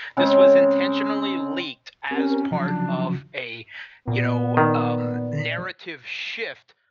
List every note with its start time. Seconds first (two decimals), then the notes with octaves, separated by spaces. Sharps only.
0.17 C#3 G#3 C4
2.11 C4 C#4 G4 A#4
2.51 C#3 F3 F#3 D4
4.08 A#2 B3 D5
4.57 D#3